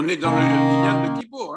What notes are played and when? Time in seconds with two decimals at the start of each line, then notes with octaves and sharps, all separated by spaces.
0.25 C3 D#3 A#3 C#4 G#5